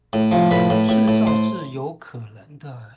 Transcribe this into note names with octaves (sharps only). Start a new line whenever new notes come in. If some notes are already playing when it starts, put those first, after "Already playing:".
A2
F3
A2 B4
A2
A2
A2
C5